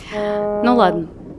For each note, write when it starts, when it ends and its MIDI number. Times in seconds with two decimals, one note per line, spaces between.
0.13 0.95 56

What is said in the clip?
Ну ладно.